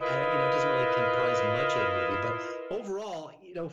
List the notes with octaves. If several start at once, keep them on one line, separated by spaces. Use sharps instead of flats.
E4 F4 A#4 B4 D#5